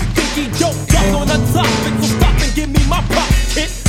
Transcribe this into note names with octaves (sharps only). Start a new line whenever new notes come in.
G#2 D3
F#1 B1 F#2 G3
G1 G2 A#2 A3 B3
E2 C#3
E2 B2